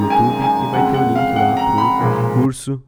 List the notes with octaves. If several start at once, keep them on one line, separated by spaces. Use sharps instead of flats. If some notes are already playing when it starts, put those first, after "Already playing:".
Already playing: G#1 F#2 D#3 G#3 A#5
G#5
G#5
F2 C#3 F3 G#3 F#5
F#5
F5
F#5
A#5
B5
B1 A#2 F3 G#3